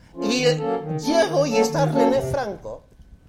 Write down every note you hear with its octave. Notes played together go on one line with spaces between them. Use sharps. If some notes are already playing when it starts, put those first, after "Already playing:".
F3 A3 C#4 F4
D#3
F#3 A#3 C#4 A4
D#3
F#3 A#3 C#4 A4
D#3
F#3 A#3 C#4 A4
D#3
F#3 A#3 C#4 A4
C3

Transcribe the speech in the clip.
Y eh, llego y está René Franco